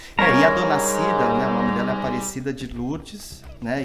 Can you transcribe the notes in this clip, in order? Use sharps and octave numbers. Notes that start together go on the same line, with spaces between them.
G#2 G3 G#3 A#4 C#5 A#5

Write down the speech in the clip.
É, e a Dona Cida, né, o nome dela é Aparecida de Lourdes, né?